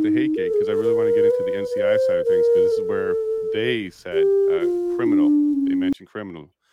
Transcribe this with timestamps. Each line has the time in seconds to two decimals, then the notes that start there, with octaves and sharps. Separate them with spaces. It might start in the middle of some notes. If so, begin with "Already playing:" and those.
Already playing: D#4
0.36 A#4
0.46 A4
0.54 G#4
0.63 A4
0.83 A#4
1.31 B4
1.71 B4
1.78 C5
2.25 A#4
2.72 A4
4.13 G4
4.60 F4
5.06 D4
5.53 C#4